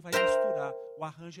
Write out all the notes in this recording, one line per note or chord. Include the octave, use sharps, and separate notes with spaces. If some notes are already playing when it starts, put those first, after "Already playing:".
A#4 C5 E5 G5 A#5